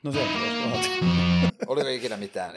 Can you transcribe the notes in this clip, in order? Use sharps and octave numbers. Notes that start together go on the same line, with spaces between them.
D#4 E4
A#3
F#4
F2 C4